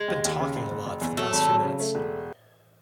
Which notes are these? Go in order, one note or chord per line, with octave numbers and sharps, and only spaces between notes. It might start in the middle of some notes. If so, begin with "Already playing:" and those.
Already playing: G#3
D#2
D#2
C#3
F#1
F#1
F#1
E2
F#3 A3
G#1
F#3
C#3
A3
E1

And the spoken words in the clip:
Been talking a lot for the past few minutes.